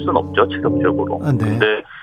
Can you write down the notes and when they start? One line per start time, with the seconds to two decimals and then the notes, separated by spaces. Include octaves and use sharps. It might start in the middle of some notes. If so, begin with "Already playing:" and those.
Already playing: F#2 D3 A4
0.62 F#2 D3 C5